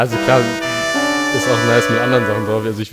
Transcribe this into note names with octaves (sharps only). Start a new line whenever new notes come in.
G3 A#3 D#4 E4 B4
C3 E3 D5
D3 C#4 D4
B4 C#5 E5